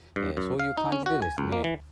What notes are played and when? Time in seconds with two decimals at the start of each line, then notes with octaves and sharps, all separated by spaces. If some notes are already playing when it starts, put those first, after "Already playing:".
0.16 G2
0.37 F#2
0.60 F5
0.77 D#4
0.92 C#4
1.06 F#4
1.22 G#5
1.38 C#2
1.52 A#3
1.64 E3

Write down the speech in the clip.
えー、そういう感じでですね